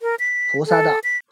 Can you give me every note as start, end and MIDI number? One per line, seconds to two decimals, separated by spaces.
0.01 0.15 70
0.20 0.55 95
0.67 0.99 69
1.04 1.17 95